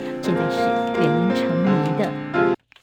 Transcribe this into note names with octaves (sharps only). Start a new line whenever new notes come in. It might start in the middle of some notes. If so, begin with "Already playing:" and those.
Already playing: D3 F3 G#3 C4
A#2 F3 G#3 C4
A#3
A#3
A#2 G#3 A#3
C4
D3 G#3
C3 F3 G#3 F4